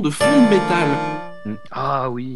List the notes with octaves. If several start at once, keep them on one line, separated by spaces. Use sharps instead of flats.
D#3 F3 A3 D4 D5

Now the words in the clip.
de Fond de Métal, Ah oui.